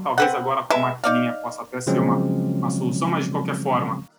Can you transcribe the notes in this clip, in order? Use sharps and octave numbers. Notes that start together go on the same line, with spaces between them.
C4 B4 F#5
G#3 B4 E5
D#4 D5 F5
C#3 F3 F#3 G#3 C4 C#4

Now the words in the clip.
Talvez agora com a maquininha possa até ser uma, uma solução, mas de qualquer forma